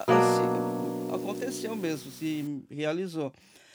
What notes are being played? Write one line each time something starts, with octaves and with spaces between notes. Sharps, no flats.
B2 F#3 A#3 D4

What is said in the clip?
se, aconteceu mesmo, se realizou.